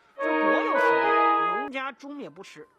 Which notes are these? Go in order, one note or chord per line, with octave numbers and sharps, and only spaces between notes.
D#4 A#4 C#5 D#5
C#5
E4 A#4 B4 D#5 G#5
G#4